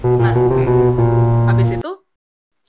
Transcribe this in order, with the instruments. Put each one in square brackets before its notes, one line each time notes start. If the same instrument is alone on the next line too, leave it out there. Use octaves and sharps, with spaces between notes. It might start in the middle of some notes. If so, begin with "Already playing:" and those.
[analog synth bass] B2
A#2
B2
C3
B2
A#2